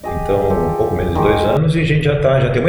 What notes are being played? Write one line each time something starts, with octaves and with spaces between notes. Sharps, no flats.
G4 G#4 D#5
F4 G4 A4
D#3 G#3 D#4 G4